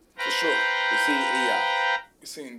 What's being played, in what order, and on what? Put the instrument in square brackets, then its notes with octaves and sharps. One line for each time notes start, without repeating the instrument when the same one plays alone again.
[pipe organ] B4 C5 F5 G5 A#5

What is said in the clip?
For sure. we've seen AI. we've seen Jordan.